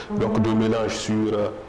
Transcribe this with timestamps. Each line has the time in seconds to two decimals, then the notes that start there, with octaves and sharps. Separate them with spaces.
0.10 G#3
0.28 A3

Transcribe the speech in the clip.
donc de mélange sur euh,